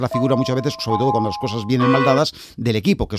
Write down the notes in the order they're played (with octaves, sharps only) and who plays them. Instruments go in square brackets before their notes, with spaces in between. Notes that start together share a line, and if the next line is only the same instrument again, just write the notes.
[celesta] E5 C6
G#5 C6
[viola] C4 B4 [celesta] C#6 D6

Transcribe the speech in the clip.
la figura muchas veces, sobre todo cuando las cosas vienen mal dadas, del equipo, que